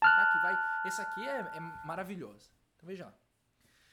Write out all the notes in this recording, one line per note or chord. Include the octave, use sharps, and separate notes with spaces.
A5 F6 F#6